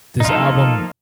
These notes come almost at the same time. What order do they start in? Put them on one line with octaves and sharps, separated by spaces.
D#4 F4 A4 F3 A#3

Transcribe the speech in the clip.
This album,